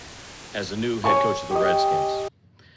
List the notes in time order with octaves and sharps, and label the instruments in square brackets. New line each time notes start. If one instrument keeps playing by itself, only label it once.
[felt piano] C#5 G#5 C#6
[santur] G4 D#5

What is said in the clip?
as a new head coach of the Redskins.